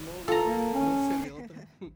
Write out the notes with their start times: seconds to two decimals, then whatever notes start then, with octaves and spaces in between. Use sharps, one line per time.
0.28 F4 A4 A#5
0.46 A#3
0.74 C#4